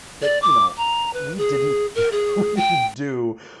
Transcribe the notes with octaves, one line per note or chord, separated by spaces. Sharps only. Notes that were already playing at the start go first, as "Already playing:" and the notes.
D5
D6
A#5
B4
G#4
A#4
G#4
G5